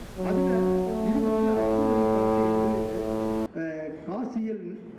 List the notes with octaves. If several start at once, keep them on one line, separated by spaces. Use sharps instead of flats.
F#3
A3
A3
A2
A2